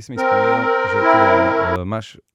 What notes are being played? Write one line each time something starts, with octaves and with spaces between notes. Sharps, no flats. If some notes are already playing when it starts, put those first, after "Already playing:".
C4 A#4
C4
E4
A3